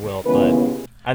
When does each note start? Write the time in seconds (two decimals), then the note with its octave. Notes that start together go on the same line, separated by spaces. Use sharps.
0.25 D#2 C#3 E3 G#3 B3 B4